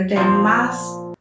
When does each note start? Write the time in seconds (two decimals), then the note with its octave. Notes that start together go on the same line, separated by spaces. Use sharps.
0.16 A#2 F3 C4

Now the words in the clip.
entre más